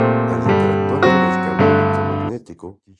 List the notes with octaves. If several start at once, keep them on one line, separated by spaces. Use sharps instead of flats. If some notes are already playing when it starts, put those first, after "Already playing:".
Already playing: A#2 A3 C4 G4
G2 D3 G3
F#3 C4 F#4
G2 D3 A3